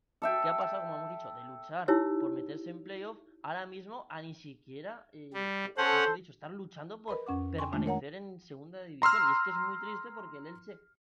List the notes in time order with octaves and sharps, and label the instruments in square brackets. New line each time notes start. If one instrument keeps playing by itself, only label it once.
[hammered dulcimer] A4 E5 G5
[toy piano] D#4 E4 G4 C#5 E6
[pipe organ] G3
[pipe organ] C#4 F#5 [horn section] A4 C5
[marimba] A#4 B4 D#5 B5
F2 C#4 F#5 D6
G5 G#5 C6 C#6
D#3 G#3 A3 D4 F4
A#4 C#5 F#5 A#5
[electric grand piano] A#5 C6 E6 F6